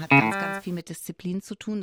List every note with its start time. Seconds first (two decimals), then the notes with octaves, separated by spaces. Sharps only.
0.11 C#3
0.21 A2
0.31 G3